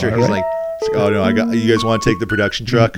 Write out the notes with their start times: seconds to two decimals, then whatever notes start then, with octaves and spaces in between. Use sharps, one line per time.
0.18 A#5
0.37 E5
0.82 A4
1.24 A#3
1.77 C#6
2.30 F#6